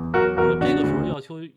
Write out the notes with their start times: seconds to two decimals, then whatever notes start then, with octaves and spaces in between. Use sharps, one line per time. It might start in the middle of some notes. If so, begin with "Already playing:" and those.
Already playing: E2
0.14 F#3 F#4 A#4
0.37 E2 F#4 A#4
0.61 C#3 D4 F#4
0.83 D2